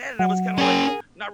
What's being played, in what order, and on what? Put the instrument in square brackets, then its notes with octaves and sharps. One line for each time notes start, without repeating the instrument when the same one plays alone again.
[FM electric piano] F#3 [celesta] F#5
[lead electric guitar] C#4 G5 [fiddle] G#4 A#4